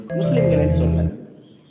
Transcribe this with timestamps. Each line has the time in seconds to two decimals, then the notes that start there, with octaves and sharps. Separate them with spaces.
0.10 E3 C5
0.23 C3 D5
0.37 E2 C5
0.56 E2
0.72 E3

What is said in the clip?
முஸ்லிம்களே சொல்ல.